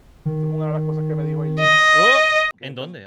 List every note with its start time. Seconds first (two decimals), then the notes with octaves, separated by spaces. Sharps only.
0.25 D#3
1.60 D#5